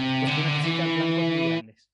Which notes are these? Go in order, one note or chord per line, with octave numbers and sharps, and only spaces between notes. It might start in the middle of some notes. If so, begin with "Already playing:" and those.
Already playing: C3
D3
E3